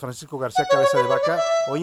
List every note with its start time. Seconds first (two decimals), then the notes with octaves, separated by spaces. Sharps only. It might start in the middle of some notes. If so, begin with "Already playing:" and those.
0.55 F#5
0.69 C#5
0.82 C#5
0.95 B4
1.09 C#5
1.22 D5
1.36 E5